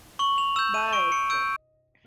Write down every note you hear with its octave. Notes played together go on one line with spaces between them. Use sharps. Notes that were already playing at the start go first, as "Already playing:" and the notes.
C#6 F#7
F7
E6 G6 E7
D#7
C#6 D7
C#7
E6 G6 D7